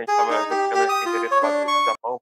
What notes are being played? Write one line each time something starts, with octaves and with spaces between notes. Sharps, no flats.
G#4
D#4
G4
G4
D#6
F4
C#5
D4
C#6